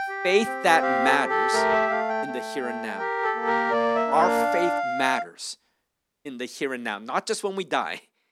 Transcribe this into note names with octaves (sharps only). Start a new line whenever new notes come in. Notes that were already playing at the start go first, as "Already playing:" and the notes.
Already playing: G5
G4
C4
G5
G4 F5
A4
G4
A4
A3 A#4
E5
A3 F5
G5
A3
A3
G4 A#4
A4
A#3
A#4
A#3 D5
E5
D4
F5